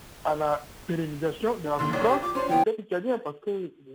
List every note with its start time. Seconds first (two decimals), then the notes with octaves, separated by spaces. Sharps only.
1.79 D#2 D3 C6
1.93 F1 C2 C#5 D5
2.09 G4
2.22 F4 D6
2.35 C#4 D4 C5
2.50 E3 B3 C#4 G5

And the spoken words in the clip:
à la pérennisation de la souffrance du peuple tchadien parce que,